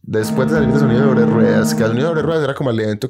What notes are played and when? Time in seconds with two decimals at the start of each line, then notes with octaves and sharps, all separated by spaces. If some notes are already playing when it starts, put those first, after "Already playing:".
0.16 C3 D#3 A3 A#3